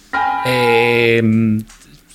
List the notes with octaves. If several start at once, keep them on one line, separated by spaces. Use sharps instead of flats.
G5 G#5 B5 F6 A#6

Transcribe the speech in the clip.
E, ehm,